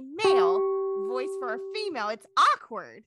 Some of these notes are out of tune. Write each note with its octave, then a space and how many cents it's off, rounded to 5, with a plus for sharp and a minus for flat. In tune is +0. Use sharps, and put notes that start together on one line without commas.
G4 -20 C#6 +0